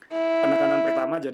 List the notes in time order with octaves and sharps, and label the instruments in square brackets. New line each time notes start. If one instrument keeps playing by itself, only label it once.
[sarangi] E4